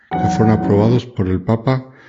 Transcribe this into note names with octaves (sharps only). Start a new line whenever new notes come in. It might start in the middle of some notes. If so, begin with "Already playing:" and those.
E2 D#3 F#3 F#5
F#1 F#2 E3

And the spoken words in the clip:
que fueron aprobados por el Papa